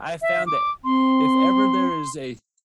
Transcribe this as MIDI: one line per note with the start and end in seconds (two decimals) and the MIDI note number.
0.22 0.43 76
0.46 0.71 86
0.84 1.88 60
0.84 2.10 84